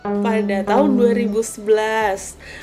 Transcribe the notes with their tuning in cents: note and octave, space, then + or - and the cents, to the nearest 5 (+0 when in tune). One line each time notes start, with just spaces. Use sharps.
G#3 -35
G#3 -40